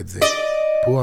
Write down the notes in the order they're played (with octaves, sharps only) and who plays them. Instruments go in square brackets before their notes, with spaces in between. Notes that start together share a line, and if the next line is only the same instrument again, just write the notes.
[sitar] D5 D#5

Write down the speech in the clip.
את זה? פה